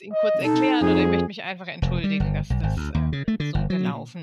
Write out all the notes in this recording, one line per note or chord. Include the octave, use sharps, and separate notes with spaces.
D#5
D#4 A4
F2 G#4
F1
G3
G1
B1
G#1
D2
D#2
C#3
A3
D3
G1
F#3